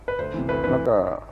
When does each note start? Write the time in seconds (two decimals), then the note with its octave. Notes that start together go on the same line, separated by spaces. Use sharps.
0.08 B4
0.18 D2 C5
0.34 C3 E3
0.48 D2 B4
0.64 C3 E3 B4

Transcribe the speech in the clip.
แล้วก็